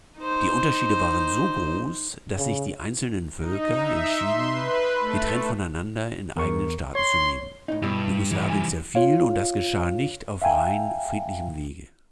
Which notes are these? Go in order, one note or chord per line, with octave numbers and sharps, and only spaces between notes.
D#4 C5
C#3
D#4
E5
C6
B4
A3
E2 A#4 C#6
C#5 C6
A2 D#4
B1 G2 B2 E4
G#2 E3 G3
G#5
F4 C#5 F5
E5 F5 G5 G#5 A#5